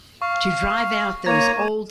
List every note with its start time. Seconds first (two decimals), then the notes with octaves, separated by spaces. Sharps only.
0.22 F5 C#6
1.26 A#3 C#5 A#5 G#6 D#7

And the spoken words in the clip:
To drive out those old